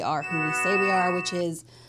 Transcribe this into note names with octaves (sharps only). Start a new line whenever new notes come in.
B3 F#4 E7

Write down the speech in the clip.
are who we say we are, which is